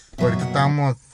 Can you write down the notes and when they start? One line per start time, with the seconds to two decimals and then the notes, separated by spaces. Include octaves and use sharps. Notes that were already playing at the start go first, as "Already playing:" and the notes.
0.18 B2 F#3 A#3 E5
0.41 F#5